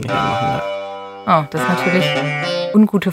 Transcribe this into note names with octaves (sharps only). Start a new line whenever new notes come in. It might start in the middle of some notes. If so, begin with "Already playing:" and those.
G2
B2
C3
D3
C3
D3
F3